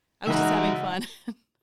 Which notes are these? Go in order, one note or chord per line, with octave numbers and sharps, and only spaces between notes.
C#2 E3 D#4 F#4 E5 B5